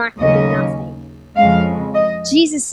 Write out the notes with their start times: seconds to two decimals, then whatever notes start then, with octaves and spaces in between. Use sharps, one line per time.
0.18 D#2 C#3 F#3 A#3 C#4 D#5
1.36 F2 C#3 G#3 F5
1.94 D#5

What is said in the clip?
I can do nothing. Jesus